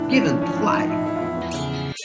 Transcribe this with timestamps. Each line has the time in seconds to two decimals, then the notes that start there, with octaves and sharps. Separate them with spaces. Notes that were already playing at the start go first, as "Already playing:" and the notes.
Already playing: A2 E3 D4
0.09 F3 C#4
0.24 F3 D4
0.42 F3 C#4
0.57 A2 D4
0.68 D#4
0.73 F3
0.79 D#4
0.89 A2 E4
1.06 F3 E4
1.16 F4
1.21 E2 E4
1.37 E2
1.54 C#3